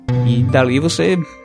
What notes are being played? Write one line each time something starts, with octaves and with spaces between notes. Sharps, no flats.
B2
G2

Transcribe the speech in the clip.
E dali você